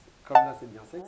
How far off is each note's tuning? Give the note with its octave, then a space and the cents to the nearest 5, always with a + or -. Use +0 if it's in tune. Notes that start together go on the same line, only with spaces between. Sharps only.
D#5 +0 F#5 +0 A5 +0